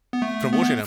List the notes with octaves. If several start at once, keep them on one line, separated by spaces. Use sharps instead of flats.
B3
A3
B3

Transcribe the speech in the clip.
från vår sida?